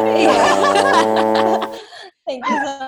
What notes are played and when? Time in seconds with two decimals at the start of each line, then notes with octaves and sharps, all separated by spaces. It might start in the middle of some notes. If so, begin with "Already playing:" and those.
Already playing: A2
0.33 G2
0.93 A2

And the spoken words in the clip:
Iya. Thank you so